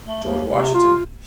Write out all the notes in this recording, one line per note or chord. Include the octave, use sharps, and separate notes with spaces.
A3
D#2
C3
F4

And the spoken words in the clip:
George Washington.